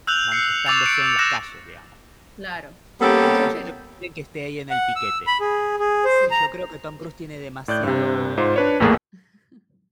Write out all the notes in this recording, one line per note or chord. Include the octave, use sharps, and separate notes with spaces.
E6 F#6 G6 F7 F#7
C7 C#7
C#6 D6 E6 A6 C#7 F7
C#7 D7
E6 F#6 A6 A#6 E7 F7
G3 A#3 B3 C#4 G4 A4
F#5
E6
B5
G#4
G#4
C5
A#5
A2 D5 F#6 G6
G2 C3
G#2 F4 C5
D4 B4 C#5
A#1 E2 A2 A3 A#3 G#4